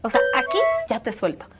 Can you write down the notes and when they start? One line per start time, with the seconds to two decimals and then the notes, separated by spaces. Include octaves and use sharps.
0.14 B4 C#5 G6
0.47 E5 C#6